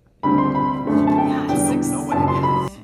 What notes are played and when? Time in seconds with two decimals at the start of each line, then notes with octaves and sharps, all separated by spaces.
0.23 D2 D3 G3 C4 B5
0.38 C6
0.55 B5
0.85 F#2 D3 A3 C4
1.07 A5
1.18 G5
1.49 E2 D3 G3 G5
2.12 F#1 F#2 F#3 A5
2.28 C6
2.43 B5